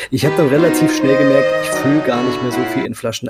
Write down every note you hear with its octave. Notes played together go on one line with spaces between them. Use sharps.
D#3 G4 B4
B3 D#4 F4 F#4 C5
D#3 C5 D#5
F#3 D4 D#4
B2 D3 E4 F#4
A2 E4 F4 F#5